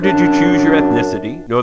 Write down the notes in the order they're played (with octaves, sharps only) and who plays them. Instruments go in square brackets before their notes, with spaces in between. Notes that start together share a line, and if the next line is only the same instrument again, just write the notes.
[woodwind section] F#2 D4